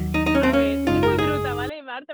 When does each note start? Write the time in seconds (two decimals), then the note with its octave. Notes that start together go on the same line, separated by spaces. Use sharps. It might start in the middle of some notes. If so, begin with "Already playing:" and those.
Already playing: D#2 D#3 F#3
0.14 D#4
0.26 D#4
0.35 C#4
0.43 C4
0.53 C#4
0.87 G#1 F#2 C#3 G#3 D#4 F4
1.03 A#4
1.19 G#4